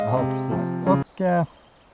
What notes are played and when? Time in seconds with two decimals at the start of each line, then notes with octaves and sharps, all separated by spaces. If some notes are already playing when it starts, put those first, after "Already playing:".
Already playing: G#3 D#5 F5
0.17 C3
0.52 F3
0.86 C#3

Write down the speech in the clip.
Ja, precis. Och eh,